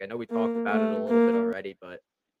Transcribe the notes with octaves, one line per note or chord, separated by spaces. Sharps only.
A#3
A3
A#3